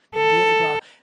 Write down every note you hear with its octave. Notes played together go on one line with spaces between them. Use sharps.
A4